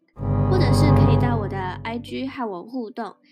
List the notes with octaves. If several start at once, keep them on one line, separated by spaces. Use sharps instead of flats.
G1 C#3